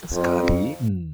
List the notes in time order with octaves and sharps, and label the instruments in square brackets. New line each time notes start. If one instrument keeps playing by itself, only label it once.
[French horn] F2